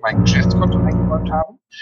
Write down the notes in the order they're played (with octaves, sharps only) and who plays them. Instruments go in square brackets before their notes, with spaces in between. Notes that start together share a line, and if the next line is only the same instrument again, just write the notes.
[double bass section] A#1 F#2